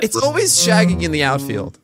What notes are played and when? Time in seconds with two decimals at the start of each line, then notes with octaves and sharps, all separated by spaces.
0.19 A#2
0.54 F3
0.91 E2
1.23 C#3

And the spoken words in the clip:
It's always shagging in the outfield.